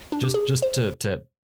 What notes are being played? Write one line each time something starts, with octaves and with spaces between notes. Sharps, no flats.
D4
G4
G#4
C5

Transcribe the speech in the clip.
just, just to, to